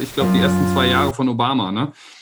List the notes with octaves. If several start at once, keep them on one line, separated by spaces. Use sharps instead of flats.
F#2 F4